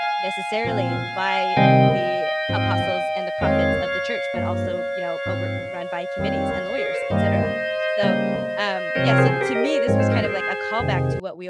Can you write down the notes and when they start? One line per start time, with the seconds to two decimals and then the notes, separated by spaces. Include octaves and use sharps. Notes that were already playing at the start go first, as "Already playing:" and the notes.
Already playing: F5 G#5
0.64 A#2 F3 C4
1.56 C3 D#3 G3 C4 D#5 G5
2.49 G#2 F3 C4
3.41 F2 D#3 G#3 C4 C#5 F5
4.34 G2 F3 A#3
5.26 G#2 F3 C4
6.19 F2 D#3 G3 C4
6.78 G#4
6.86 A#4
6.94 C5
7.02 C#5
7.10 G2 D#3 G3 A#3 C5 D#5
8.03 C#3 G3 A#3
8.95 C3 F3 C4 A#4 C#5
9.18 G#4 C5
9.41 G4 A#4
9.55 D#5
9.64 A#4 C#5
9.87 G#2 F3 G#3 C4 C#5
10.00 C5
10.12 A#4
10.24 G#4 C5
10.80 F2 C3 D#3